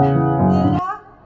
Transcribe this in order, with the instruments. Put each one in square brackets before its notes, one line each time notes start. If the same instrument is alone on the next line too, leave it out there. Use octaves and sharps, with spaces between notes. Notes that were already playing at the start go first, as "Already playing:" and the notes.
Already playing: [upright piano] E2 C#3 F#5
E3
F#2
D3